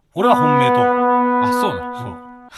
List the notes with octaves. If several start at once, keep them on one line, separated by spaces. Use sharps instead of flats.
B3
B3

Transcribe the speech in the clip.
俺は本命党。あ、そうな。そう。